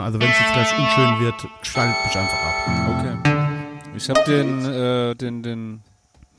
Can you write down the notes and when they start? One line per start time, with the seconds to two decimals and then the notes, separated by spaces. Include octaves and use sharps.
0.21 A3
1.75 G3 A4 E5 C#7
2.66 F2 A2 C3
3.25 D3
4.15 D#5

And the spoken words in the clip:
Also wenn es jetzt gleich unschön wird, schaltet mich einfach ab. Okay. Ich habe den, äh, den, den,